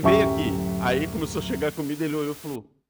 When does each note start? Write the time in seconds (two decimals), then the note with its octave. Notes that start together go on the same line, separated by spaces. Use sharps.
0.03 D1 F#2 G4 E5 C#6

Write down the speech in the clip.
veio aqui, aí começou a chegar a comida, ele olhou e falou: